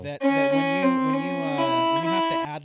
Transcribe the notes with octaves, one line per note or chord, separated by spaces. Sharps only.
C#4
C#4
C4
C#4
E4
E4